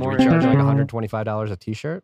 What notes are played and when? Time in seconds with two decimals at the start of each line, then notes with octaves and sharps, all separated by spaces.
0.19 C4
0.30 E3
0.42 C4
0.53 C#3